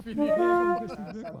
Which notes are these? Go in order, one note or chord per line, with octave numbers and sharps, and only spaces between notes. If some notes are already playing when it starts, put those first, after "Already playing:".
D4
D#5
F4